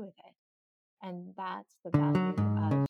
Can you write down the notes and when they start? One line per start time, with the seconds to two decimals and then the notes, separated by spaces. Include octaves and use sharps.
1.94 D3
2.15 F#3
2.38 G#2
2.71 C#3